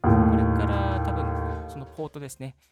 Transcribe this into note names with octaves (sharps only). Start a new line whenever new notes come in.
D#2 A2